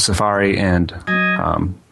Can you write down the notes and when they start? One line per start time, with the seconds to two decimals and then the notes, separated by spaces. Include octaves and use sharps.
1.07 F#3 D#5 G#5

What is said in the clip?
Safari and um,